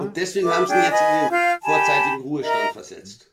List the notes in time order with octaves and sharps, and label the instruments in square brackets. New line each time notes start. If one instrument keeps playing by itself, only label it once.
[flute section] A4 B4 E5 D6
D4 G#4 G5
B4 D#5 G#5
F4 F5 F6 G6
G4 G#5 A5 B5
A#4 D#5 E5 A#5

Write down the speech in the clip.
Und deswegen haben sie ihn jetzt in den vorzeitigen Ruhestand versetzt.